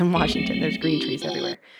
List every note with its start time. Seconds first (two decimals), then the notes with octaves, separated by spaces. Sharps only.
0.16 G#1 D2 G#3 A#3 B3 G#4
0.35 F#3 A3 C4
0.82 C4 D4 E4 G4
1.22 F4 C5 F#5 G#5